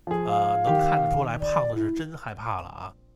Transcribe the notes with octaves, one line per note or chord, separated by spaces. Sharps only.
F3 G#4
F5
D#3 G4
D5
E4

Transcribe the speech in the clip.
呃，能看得出来，胖子是真害怕了啊，